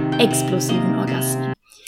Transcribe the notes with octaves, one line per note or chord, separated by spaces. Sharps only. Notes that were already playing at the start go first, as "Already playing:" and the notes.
Already playing: C3 D#3
G5
C3
A#3 D#5
C3